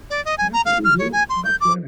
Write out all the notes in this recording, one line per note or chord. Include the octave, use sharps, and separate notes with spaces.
D5
D#5
G#5
A#5
F5
F6
C#5
G#5
C6
G6
D6